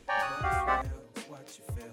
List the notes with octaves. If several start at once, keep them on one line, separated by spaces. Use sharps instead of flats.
C#5 D5 G5 G#5 A#5
D#6 F#6
F#4 G4 F5
G#3 C4 G4 D5 E5 F#5